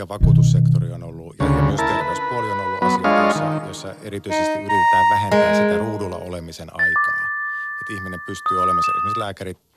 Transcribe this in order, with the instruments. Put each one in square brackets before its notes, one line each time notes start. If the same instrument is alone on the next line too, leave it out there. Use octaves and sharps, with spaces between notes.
[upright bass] B2 D#3
[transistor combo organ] D2 C#3
E4 A#4 A5
B4
F#3 B3 B4
G#3 D4 F4 C#5 D#5 F5
D#3
[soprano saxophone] D#4
A#5
[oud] G#3 [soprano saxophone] A#4
[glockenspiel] A6
D6
D#6
E7